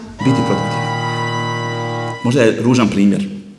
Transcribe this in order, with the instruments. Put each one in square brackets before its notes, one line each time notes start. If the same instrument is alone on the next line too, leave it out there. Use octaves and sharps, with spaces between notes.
[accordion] A#2 D#3 [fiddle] B5